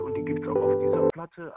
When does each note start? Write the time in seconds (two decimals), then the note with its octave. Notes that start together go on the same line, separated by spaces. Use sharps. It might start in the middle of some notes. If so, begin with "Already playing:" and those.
Already playing: G2 A4
0.17 E3 B3 D4
0.55 G2 G4 B4
0.93 E3 B3 D4 A4 C5